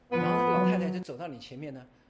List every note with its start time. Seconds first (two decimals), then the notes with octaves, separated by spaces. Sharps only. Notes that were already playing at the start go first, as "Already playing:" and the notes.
0.12 F3 B3
0.52 F#3